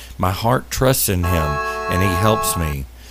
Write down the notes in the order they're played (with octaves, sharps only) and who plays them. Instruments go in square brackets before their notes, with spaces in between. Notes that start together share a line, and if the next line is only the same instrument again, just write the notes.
[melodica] A3 F#4 G#5 E6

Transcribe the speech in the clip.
My heart trusts in him, and he helps me.